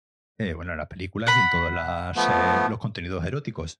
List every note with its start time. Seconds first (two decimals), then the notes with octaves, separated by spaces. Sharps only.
1.27 F#5 B5
2.16 F3 A3 B3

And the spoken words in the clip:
eh, bueno, en las películas y en todos eh, los contenidos eróticos.